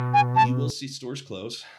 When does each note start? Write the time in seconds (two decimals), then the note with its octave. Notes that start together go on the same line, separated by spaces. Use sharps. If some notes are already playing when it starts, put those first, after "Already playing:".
Already playing: B2
0.14 G#5
0.36 A5